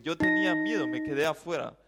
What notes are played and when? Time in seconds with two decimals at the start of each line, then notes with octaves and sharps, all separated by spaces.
0.20 D#4 A#6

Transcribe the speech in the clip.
Yo tenía miedo, me quedé afuera.